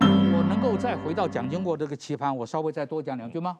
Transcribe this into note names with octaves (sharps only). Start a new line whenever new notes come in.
A1 G2 C4 E6 G7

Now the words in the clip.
我能够再回到蒋经国这个棋盘，我稍微再多讲两句吗？